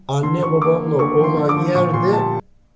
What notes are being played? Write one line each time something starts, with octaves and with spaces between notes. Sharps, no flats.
D3 C6
D3 C#6
A#3 D6
A#3
D3 C#6
F3
C6
D3
D6
F3
A#2 C#6
A#2 C6
G3 A5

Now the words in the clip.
Anne babamla olan yerde